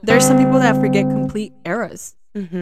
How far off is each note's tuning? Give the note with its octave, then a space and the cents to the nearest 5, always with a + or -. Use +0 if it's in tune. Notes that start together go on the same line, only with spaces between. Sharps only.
D3 +0 G3 +25 C4 -25